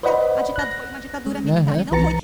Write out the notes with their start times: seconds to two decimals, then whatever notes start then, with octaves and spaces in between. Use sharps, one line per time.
0.03 B4 C5 D5 D#5 F#5 B5
0.56 F#6 A#6
1.27 G#3
1.91 C2 E3 B4 A#5 A6 C#7